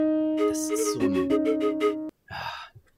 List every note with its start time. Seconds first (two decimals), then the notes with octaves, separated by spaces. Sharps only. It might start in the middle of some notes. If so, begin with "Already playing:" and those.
Already playing: D#4
0.38 G#4
0.70 G#4
0.77 A4
0.85 G#4
1.00 C#4 F#4
1.14 F#4
1.30 D#4 G#4
1.45 A4
1.61 G#4
1.81 G#4